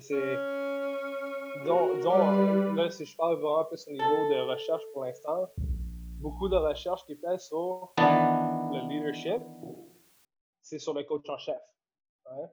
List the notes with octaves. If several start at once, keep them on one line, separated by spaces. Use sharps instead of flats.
C#4
F#4 A#4
G3 B4 D5
A4
A#1
D#3 E3 B3 D4 A5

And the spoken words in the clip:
c'est, disons, disons, là, si je parle vraiment plus au niveau de recherche pour l'instant, beaucoup de recherches qui pèsent sur le leadership, c'est sur le coach en chef.